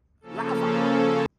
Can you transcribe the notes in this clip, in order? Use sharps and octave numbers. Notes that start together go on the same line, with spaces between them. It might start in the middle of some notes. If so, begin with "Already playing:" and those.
C#3 F3 A#3 C#4 A4